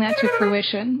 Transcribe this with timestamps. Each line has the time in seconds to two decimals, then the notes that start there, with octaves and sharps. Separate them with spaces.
0.09 D#5
0.17 C#5
0.24 B4
0.32 A#4
0.40 G#4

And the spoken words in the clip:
that to fruition.